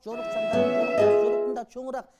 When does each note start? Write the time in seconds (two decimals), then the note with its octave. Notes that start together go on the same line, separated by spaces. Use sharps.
0.15 E5
0.53 B3 C#4
0.98 F4 G#4 D#5